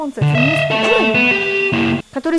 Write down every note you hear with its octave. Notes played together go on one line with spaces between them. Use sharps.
D3
D#5 E5
A4 E5
B3
G4
A#3 E4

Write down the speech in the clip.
он называется, низкий уровень, который